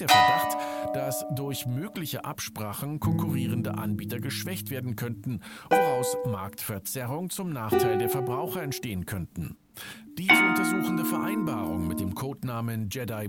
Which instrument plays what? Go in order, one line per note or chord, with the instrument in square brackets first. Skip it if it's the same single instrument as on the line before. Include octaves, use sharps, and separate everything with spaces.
[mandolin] D4 D#5 F#5 B5
[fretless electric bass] G#2 E3
[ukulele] B4 G5
[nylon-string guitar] F#4 G4
[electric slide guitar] A#3 D#4 F4 F#5